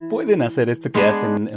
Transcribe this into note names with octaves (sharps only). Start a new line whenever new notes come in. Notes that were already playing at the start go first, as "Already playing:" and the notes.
Already playing: E3 E4
G#3 B3 D4 G#4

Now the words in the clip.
pueden hacer esto que hacen